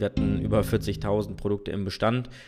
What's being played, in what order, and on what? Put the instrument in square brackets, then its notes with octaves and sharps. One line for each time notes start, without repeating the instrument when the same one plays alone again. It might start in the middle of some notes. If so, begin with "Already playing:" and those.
[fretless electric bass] G#1 D#2 C4